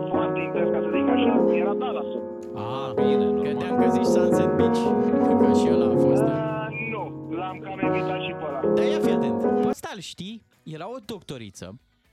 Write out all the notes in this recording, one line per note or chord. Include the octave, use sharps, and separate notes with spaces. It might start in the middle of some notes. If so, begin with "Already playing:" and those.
Already playing: D#3 F#3
D#3 F#3
F3 G#3
C#4
B3
A#3
F3 G#3
G#3 B3
B3
F#3 A#3
F3 G#3
D#3 F#3
F#3 A#3
G#3 B3
C#4
B3
A#3 C#4
G#3 B3
F3 G#3
C#3 F3
D#3
D#3 F#3
F3 G#3
F#3 A#3
G#3 B3